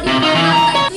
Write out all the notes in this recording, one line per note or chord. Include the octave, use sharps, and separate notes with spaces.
C3
D#4
E3
A#5
C#5